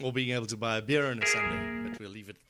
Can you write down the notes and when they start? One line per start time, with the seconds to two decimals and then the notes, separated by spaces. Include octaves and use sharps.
1.21 G#4 A#4 E5
1.46 A#3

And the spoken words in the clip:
Or being able to buy a beer on a Sunday, but we'll leave it at